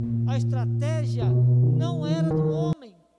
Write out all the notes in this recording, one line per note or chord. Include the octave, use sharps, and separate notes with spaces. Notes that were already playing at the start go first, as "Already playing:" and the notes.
Already playing: A#2
B2
D#3
E3
D#3